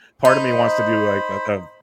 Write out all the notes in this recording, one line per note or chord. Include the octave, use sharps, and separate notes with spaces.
D#4 C5 B5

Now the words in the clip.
part of me wants to do like a, a